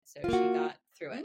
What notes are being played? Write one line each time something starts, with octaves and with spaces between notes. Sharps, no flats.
A#3 F4 F#4